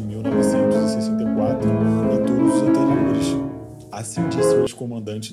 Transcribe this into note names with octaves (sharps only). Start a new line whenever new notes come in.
C#4
F#2 D#3 G#3 C4
G#3 C4
A3
C#4
C4
A3
A2 E3 G#3
A3
G#3 C4
A3 C#4
E4
C4 D#4
C#4 E4
E2 C#3 E3 D#4 F#4
F#2 C#3 E3
G#4 C5